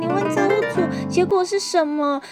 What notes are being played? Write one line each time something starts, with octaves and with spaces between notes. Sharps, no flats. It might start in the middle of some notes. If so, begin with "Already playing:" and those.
Already playing: C2 A#2 A3
D4
D4
D#4
D4 F4
A4 C5
A#4 D5
G2 D3 A3 C4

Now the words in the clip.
你问造物主，结果是什么？